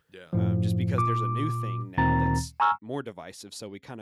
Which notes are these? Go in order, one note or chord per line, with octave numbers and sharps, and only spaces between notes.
F#2 A2 F3
A#2 D6
D2 A#2 D#3 C4 A#5 A6
G#5 A#5 C#6 E6 F6